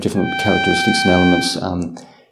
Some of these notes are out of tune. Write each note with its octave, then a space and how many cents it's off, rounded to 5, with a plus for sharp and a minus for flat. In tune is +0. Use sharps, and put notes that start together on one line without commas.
G5 -15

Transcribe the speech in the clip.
different characteristics and elements. Um,